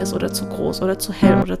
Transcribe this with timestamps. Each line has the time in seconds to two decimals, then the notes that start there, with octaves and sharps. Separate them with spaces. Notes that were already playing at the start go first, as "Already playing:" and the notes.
Already playing: G#2 G3 A#3
1.23 B2 G3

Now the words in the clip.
ist oder zu groß oder zu hell oder